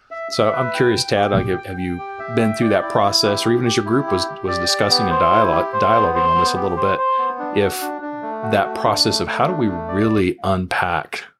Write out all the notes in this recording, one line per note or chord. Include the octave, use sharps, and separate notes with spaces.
E5
E5
B4
G5
G5
G4
G5
G5
G5
G4
E5
G5
D5
E4
E4
G4
G4
G4
E4
G4
G4
D5
G4
B3
C5
E4
G4
C5
B3
C5
B3
G4
C5
C5
B3
D4
F#4
D4
D4
A3
F#4
A3
D4
A3
A3
D4
A3
D5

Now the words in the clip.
So I'm curious, Tad, like, have you been through that process, or even as your group was was discussing and dialogue, dialoguing on this a little bit, if that process of how do we really unpack